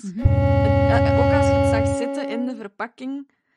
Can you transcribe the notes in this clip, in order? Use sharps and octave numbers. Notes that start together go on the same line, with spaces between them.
E2 G2 B2 C#4